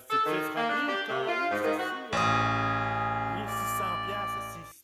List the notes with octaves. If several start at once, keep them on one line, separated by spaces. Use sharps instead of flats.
A4
D#3
A#3
D4
G4
C3
F4
G#2
D#3
F#4
A1 C#4 G#4 D#6
D5